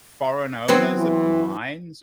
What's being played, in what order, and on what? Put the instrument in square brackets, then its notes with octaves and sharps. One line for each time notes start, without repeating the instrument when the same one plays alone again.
[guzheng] F#3 B3 C4
[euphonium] E3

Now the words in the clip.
foreign owners of the mines